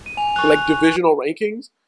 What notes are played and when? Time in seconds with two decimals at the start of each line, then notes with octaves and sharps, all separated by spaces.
0.06 D#7
0.17 G#5 F7
0.36 C#6 F#6 F7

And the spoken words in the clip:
like divisional rankings